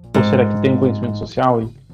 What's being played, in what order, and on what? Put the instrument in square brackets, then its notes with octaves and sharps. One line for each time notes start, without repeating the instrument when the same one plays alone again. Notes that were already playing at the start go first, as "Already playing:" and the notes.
[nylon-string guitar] G#2